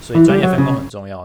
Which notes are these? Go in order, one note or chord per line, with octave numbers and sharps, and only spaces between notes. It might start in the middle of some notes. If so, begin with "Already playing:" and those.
E3
G3
F#3
C#3